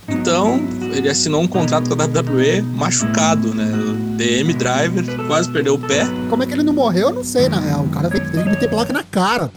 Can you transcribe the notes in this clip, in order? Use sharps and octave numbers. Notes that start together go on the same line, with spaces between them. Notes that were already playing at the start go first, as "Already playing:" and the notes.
G#2 F#3 B3 D#4
E4
F#4
B2 G#3 B3 D#4
D#4
A2 G#3 B3 E4
F#4
B2 G#3 B3
B4
A4
A4
G#2 F#3 B3 B4
F#2 D#3 G#3 B3
C#5
D#5
C#5